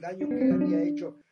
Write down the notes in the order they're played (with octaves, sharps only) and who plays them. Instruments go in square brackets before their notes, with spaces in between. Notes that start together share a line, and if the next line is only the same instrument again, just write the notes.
[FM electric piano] D4
B3
C4
F#3
D4